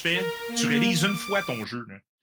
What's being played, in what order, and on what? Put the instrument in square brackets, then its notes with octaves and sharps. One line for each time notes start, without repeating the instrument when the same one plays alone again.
[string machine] A#4
A#3
D6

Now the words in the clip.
fais, tu réalises une fois ton jeu.